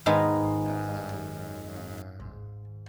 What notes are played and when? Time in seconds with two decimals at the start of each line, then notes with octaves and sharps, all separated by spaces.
0.06 G#2 D#3 G#3 B3 D#4